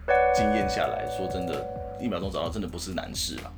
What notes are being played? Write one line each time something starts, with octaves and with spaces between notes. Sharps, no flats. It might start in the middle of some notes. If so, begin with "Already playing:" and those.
B4 C#5 D5 F#5